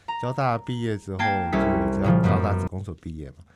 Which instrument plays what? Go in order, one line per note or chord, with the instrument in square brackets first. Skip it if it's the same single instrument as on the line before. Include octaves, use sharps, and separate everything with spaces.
[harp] A#5
A#3 G5 A5 G#6 C7
C2 C#4 A4 B6
A#2 C#3 F3
F#2 B3